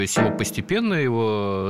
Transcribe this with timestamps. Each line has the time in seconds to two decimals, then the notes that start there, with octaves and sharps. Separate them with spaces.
0.16 E3 G3 A3 D4 D#4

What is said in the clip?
есть его постепенно, его